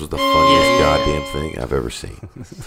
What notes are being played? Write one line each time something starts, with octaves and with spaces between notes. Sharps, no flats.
C#4 C6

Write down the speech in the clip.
was the funniest Yeah, yeah, yeah. goddamn thing I've ever seen.